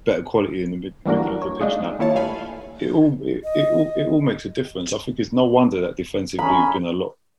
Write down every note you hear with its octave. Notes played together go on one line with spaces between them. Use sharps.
E3 G3 A#3 D4 F#4 A#4
C#5
G#3 A3 D4 D#4 F4 G#4
D#3 A#3 E4 F4 C#5 A5
G2 A3 F5 G#5 B5
D#5
C#4 B5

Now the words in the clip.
better quality in the mid- middle of the pitch now. It all it, it all it all makes a difference. I think it's no wonder that defensively we've been a lot